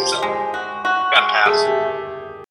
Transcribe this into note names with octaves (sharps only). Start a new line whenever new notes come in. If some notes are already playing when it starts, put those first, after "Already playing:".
Already playing: F3 G4
G#3
F#4
F#4
G#3
A3 G#4
G4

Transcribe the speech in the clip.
So, got to pass.